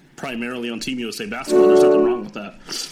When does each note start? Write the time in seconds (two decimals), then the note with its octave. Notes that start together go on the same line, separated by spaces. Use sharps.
1.49 F#3 A3 D4 F#4